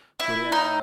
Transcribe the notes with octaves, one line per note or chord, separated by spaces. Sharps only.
E4
D#4